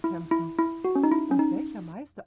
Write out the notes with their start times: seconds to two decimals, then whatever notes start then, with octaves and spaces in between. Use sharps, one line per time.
0.04 E4
0.31 E4
0.58 E4
0.84 F#4
0.95 C#4
1.03 D#4
1.12 E4
1.31 C#4
1.39 D#4